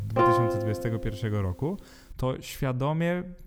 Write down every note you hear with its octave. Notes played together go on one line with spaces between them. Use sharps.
C4 F4